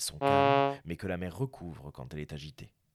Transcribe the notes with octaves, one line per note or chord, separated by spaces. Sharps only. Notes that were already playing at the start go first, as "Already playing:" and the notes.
C#3